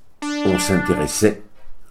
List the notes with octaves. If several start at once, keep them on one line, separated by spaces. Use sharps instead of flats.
D4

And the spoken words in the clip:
on s'intéressait